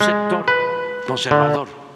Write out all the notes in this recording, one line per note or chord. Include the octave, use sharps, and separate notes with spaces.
G#3
B4
D3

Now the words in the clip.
sector conservador.